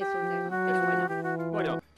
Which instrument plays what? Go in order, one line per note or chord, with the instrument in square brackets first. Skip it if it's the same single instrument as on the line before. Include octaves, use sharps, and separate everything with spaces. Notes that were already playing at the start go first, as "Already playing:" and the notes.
Already playing: [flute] G4
[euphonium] F3
[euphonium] F#3 [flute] F#4
[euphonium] F3
[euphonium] E3 [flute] G4
[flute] F#4
F4
F#4